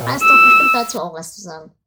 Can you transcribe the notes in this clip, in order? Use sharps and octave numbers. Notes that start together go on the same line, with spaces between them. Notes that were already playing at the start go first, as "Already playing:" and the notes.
E6